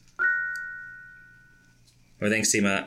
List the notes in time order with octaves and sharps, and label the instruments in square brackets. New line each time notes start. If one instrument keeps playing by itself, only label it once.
[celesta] F6 F#6 A#6